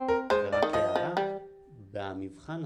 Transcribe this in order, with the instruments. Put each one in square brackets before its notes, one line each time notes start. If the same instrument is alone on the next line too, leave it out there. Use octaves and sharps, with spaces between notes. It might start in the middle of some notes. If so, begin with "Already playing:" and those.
Already playing: [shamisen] C4
[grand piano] A#4
[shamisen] G#3 [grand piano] C5
[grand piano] D5
[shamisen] D#3
[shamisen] F3 [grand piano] D#5
[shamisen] F3
G3